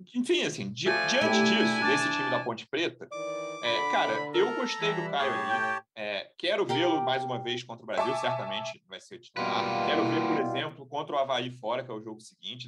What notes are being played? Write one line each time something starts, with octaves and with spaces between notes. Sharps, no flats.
F3 A3 D5 G#5
A3 D4 E4 G4
E3 D4 A5
D#3 E3 D5 D6
D3 B5
A4 A#4 A#5
E3 G3 E4
A2 E4 G4 G#4 C#5 A5
G5
G4 A#4 G5
E5 G#5 A5 C#6 D6
B2 G3 A#3 F4 B4
E4